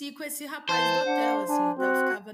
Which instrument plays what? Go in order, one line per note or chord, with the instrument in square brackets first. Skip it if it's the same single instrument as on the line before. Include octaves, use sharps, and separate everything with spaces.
[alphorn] E3 [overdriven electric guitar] C5 [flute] A5
[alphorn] D4 [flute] F#5
[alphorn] D4 [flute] G#5
[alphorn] C4 [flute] F#4